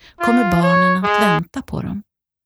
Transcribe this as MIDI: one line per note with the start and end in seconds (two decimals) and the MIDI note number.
0.20 0.59 65
0.63 0.93 73
1.03 1.37 56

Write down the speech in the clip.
kommer barnen att vänta på dem.